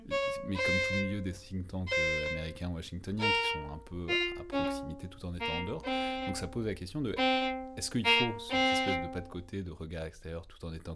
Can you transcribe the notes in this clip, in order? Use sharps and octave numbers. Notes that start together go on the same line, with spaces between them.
C#5
C5
C5
A#4
F4
C#4
A#3
C4
C4
A#3
C4